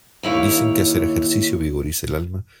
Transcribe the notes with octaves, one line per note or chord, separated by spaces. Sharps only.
D#2 E4 C#5 F5